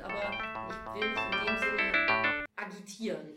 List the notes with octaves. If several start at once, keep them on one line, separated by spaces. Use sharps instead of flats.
A2 A4
A2 C5
G5
A3 E5
A2
A3
A2
C4 G5
A2 A5
G3 G5
G3 E5
C4 C5
E4 A4
D4 E4
A2 G4
D4 A4